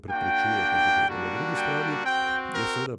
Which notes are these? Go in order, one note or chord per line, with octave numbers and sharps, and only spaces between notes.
A#3 D4 F#4 G5
G3 A#3 D4 F#4
G5
C4 F#4 G5
A#4